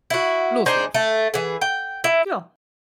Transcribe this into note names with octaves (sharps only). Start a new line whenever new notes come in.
E4 F#4
D4 D#4 G#4 C5
A3
E3 G#4
G5
E4